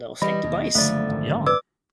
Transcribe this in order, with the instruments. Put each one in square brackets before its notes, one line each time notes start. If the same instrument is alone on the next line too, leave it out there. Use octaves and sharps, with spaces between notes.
[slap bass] E3 [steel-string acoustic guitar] G3 [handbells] D#5 [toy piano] B5
[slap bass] D#2 [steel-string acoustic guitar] B2
[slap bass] F#1 [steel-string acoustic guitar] D3 F3 [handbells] A3 D5
[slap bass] G#1 F#2
[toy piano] B4 D5 E6 [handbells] D6